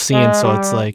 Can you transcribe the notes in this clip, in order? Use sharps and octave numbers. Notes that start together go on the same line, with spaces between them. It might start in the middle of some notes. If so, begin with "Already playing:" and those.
G#3
G3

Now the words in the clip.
seeing. So it's like,